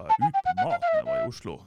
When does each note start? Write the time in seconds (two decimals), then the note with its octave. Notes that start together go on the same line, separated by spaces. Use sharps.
0.09 A5
0.21 G#5
0.34 G5
0.46 F#5
0.57 F#5
0.70 F5
0.82 F5
0.88 E5
0.94 D#5
1.06 E5